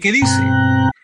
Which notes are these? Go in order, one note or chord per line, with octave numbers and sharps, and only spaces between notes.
G2 B2 C4 G5 A#5 F#6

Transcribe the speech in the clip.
que dice,